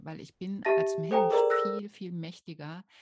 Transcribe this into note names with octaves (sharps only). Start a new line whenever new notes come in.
G4 E5 A5 A6 A#6
A4 C5 G5 G#5 A#5
G#4 A#4 D5 A#5
E6 F#6 A#6